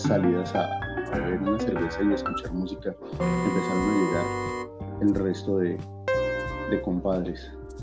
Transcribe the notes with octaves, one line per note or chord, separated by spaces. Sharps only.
D3
A#3
G5
G#6
F#4
C#2
C#2
C#5
B3
E2
C4
E6
F3 B3 F#4 C6
C5